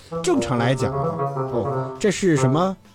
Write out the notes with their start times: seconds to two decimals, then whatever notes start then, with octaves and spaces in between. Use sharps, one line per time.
0.11 E3
0.34 A#2
0.57 C3
0.79 C3
0.92 C#3
1.02 E3
1.18 C#3
1.36 C3
1.53 A#2
1.64 C#3
1.69 C3
2.37 C3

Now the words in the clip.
正常来讲啊，哦，这是什么